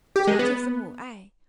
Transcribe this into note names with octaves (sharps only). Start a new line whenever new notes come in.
G4
G#3
B3